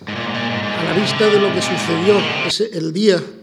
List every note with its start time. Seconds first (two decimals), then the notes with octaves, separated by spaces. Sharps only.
0.08 G#2
0.16 A#2
0.26 G#2
0.34 A#2
0.50 G#2
0.63 G#2
0.78 G#2
0.92 C3
1.05 D3
1.19 G3
1.34 C3
1.48 G#2
1.62 A#2
1.77 G#2
2.05 A#2
2.18 D#3
2.28 D3
2.35 C3